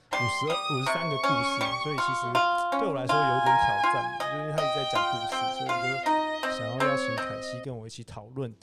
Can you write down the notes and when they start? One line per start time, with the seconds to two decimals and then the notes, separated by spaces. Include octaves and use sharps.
0.12 G3 C6
0.50 G3 D#6
0.86 C3 C#6
1.24 C#4
1.61 G3
1.98 F4
2.35 F4
2.72 C#4
3.09 F4 G#5
3.46 A#4
3.83 F4
4.20 D#5
4.58 D#5 G5
4.95 F4
5.31 C4 G5
5.69 F4 F5
6.06 D#4 D#5
6.43 C4
6.80 C4 C#5
7.17 C4 D#5